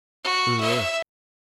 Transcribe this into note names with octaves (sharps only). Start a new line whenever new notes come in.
F#4
E5